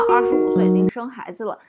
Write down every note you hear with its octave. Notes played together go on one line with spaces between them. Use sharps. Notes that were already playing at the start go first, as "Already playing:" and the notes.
Already playing: A#4
F#4
D#4
F#3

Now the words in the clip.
二十五岁已经生孩子了。